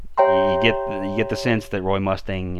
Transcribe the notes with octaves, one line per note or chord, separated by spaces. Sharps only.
G4 C#5 E5 G5 A#5 C6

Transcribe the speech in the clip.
you, get the, you get the sense that Roy Mustang.